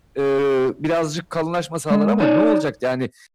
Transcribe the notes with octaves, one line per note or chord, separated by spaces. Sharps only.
G#3
D#4 C#5 D5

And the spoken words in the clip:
E, birazcık kalınlaşma sağlar ama ne olacak yani